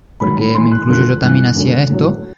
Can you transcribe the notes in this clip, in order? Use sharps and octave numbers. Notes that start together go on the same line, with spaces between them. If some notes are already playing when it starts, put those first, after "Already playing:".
G#2 D#3 F#3 B5
B5
A2 E3 C6
F#6
F#2 D3 F3 F#6
G2 E3 F#6
F#2 D3 F#3
A2 F#3